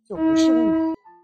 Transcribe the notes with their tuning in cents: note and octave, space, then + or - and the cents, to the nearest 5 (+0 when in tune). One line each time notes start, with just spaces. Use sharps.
E4 -40